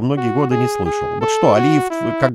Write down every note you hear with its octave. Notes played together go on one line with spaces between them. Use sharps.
F#4
G#4
G#4
A4
F#4
E4